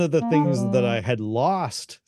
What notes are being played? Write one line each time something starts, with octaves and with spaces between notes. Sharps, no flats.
A#3
D4
F3
G3